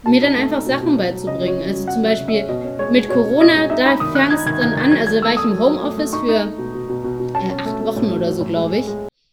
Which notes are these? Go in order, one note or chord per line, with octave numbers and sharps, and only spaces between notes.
B2 A5
D#4
A3
D#4
B2
B2
F#3
F#3
C#3 D#5
F#3
C#5
C#4
F#3
F#3 F#5
F#3 E5
C#3
E5
C#4
B2 D#5
C#4
G#3 C#5
G#3
B2 C#5
C#4
B2 D#5
G#3
D#4 E5
D#4 B5
D#3 D#6
D#4 F#6
D#4 G#6
D#3 G#6
D#3 G#6
D#3 A6
F#3 G#6
A3 G#6
A3 E6
A3 D#6
F#3
F#3
A3
A3
D#4 C#6
D#4
A3
B2
B2
B2
B2
B2
C#4 A5
C#4
A3
A3
A2
F#3
F#3
A2
G#3
G#3
G#3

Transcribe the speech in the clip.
mir dann einfach Sachen beizubringen. Also zum Beispiel mit Corona, da fang es dann an, also da war ich im Homeoffice für äh, acht Wochen oder so, glaube ich.